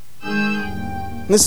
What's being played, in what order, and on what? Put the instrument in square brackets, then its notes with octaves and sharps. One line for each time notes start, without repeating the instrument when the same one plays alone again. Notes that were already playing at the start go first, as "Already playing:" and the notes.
[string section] D#3 G#3 G#4 E6 G6
G1 D#2 G5